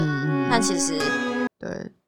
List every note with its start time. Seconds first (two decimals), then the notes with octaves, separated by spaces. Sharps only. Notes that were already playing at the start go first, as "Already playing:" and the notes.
Already playing: F#4
0.24 C#4
1.00 B3 G#4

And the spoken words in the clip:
嗯嗯。但其实，对，